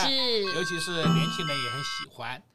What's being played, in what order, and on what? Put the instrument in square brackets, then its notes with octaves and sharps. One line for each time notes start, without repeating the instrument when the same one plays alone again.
[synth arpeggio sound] B5 D7
[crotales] C#6 G6
[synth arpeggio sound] E3 A#3 G4 [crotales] E6 F#7
[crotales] C7 C#7